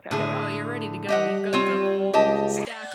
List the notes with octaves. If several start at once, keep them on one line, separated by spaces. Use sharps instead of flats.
A2 D3 G#4
G3 G4 D#5 F#5
C4 F4 C#5
C#2 G4 D#5 A5